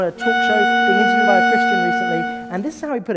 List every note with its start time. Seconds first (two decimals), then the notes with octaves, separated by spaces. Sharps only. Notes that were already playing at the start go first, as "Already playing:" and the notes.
0.17 A#3 F#5